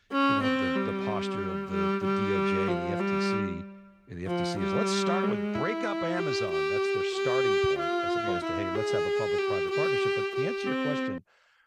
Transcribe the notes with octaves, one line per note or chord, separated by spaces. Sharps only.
C#4
C4
G3
G3
G3
F3
G3
F3
G3
G#3
E4
G4
G4
G4
F4
E4
G#4
G4
G4
G4
C4